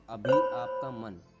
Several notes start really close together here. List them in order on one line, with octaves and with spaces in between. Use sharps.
C#5 C5 B5